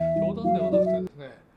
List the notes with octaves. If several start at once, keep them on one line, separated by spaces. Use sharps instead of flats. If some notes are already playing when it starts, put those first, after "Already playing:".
Already playing: E2 E5
G3
F#3 F5
E5
F#3 D5
E5